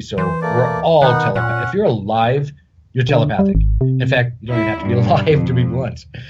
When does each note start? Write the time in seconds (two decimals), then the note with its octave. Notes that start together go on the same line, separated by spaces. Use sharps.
0.18 E3 C5
0.42 A3 A#3 D5
1.02 D#3 B3 D#4 F#5
1.35 A#2 C#4 F#5
3.09 D3
3.39 G3
3.55 G#1
3.81 C3
4.51 E4
4.84 G2
5.31 F2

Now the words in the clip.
So we're all telepathic. If you're alive, you're telepathic. In fact, you don't even have to be alive to be blunt.